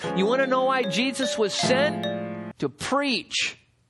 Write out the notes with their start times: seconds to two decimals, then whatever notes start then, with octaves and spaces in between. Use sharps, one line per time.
0.03 F3 G#3 C#4 B4
0.43 C5
0.84 C#5
1.23 D5
1.59 F5
1.63 A2 F3 G#3 E5
2.03 D5